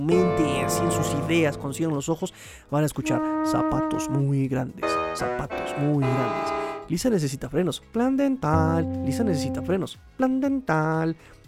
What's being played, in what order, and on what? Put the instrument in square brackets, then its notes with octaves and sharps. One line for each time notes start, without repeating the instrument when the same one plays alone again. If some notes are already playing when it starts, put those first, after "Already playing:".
[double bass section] G1 G#2 E3 [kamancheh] F4 D5 [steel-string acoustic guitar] A4
[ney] D#4
[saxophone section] E2 D#5
B2
G2 F3 A3 C4 F#4 D5
D3 G#3 E4 G4 G#4
[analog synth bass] F#2 [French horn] C4